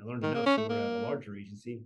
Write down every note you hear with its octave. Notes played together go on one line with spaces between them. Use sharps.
D#3
A#3
C#4
A3
A#3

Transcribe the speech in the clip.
I learned enough to where a, a larger agency